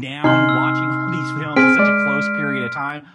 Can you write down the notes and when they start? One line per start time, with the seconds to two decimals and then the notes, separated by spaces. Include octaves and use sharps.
0.24 C3 D#4 G#5 C6 F6 C7
0.49 E6
1.56 C4 G#4 F6 B6 D7
1.79 G#3 D5